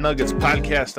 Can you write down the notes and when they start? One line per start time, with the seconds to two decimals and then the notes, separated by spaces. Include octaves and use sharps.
0.21 G#2 C#3 F#3 C#4
0.41 C2 G2 C#3 A#3 G#5